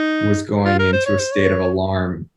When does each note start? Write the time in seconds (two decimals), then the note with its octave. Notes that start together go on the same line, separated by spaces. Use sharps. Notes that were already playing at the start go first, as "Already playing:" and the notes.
Already playing: D#4
0.65 F4
0.79 A#4
0.93 C5
1.06 C#5
1.19 C5
1.32 C#5